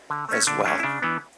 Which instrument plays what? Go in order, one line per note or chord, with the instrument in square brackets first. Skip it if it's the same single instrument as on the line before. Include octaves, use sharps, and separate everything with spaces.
[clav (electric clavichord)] D3
A3 C#4
D3 D4
A3 C#4 D4
E4
C#3 D4
E3 B3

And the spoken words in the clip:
as well.